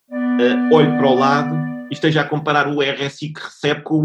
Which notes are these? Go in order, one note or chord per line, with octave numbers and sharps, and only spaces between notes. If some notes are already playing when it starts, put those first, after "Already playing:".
B3 D5